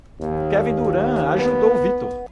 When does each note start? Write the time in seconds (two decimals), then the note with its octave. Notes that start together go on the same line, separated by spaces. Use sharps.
0.20 D#2
1.39 B3